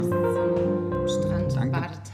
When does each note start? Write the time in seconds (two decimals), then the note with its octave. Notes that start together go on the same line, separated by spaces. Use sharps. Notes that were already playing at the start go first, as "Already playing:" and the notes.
Already playing: F3
0.11 G2 C5
0.24 A#4
0.36 F3 C5
0.65 G2
0.92 C2 C5
1.19 D#3
1.46 C3